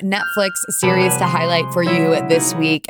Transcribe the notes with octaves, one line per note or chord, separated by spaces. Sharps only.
F6 G6
F1 C3 G3 A5 B5
G#5 F#6
G#3 C6
F#3 G#3 E4 E5
A#3 D#4 F#4 G#4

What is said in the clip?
Netflix series to highlight for you this week.